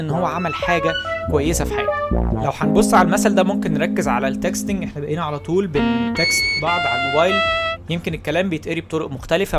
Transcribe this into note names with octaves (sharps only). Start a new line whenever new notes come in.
C3
E6
C#5
F#6
E5
E2
B1
G#4
D5
A#1
A2
G#3 C4
A#3
C#7
F5
E5